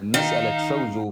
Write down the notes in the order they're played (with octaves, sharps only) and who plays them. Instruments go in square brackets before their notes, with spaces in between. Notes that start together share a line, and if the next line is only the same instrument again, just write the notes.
[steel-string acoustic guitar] D#3 [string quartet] D#4 F5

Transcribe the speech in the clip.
مسألة فوزه